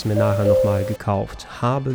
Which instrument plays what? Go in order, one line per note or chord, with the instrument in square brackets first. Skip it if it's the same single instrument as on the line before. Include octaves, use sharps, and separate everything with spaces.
[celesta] D5
[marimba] C5